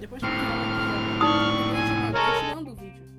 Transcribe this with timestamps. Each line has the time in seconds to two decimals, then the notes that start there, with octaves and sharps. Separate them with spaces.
0.23 A2 C4 F6
1.21 D#4 D5 C#6 D#6
1.74 G#5
2.14 G#3 A4 A#4 C#5